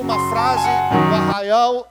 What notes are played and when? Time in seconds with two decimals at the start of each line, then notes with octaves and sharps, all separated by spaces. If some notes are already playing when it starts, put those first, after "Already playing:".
Already playing: F#2 C#3 F#3
0.12 C6
0.38 A5
0.57 G#5
0.64 F#5
0.91 F#2 D#3 F#3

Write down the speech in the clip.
uma frase no arraial